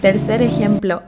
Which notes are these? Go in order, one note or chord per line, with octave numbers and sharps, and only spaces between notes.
D2 C#3 E3
D2 C#3 E3 B3 D4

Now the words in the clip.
tercer ejemplo